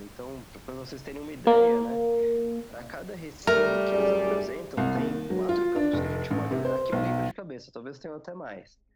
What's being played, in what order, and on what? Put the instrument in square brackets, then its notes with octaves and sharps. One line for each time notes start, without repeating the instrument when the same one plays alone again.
[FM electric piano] A#3
[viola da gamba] G3 [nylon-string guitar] A3 [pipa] A#4
[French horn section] F#2 G#4 D5
[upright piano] C2
D#2
F#3
F4
D4
F1
A1
C3
C5
B1